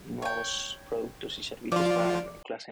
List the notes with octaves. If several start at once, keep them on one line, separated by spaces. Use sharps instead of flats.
C#5 G5
F3 F4 D5